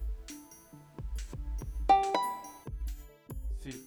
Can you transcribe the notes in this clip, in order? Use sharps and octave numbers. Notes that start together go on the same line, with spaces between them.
G4
B5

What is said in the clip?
Se